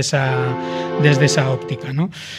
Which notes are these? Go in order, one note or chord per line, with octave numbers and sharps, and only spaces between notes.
E3 C4 F4 F#4 A4 C5